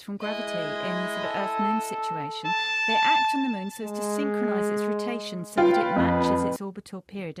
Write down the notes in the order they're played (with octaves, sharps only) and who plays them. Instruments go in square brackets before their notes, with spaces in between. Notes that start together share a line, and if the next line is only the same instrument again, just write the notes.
[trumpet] G#3 [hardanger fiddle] E4 D#5
[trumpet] A4
[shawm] A5
[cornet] G#3
[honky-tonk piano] F4 G5 [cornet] B4
[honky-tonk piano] F2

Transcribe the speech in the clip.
from gravity in the sort of Earth moon situation. They act on the moon so as to synchronise its rotation so that it matches its orbital period.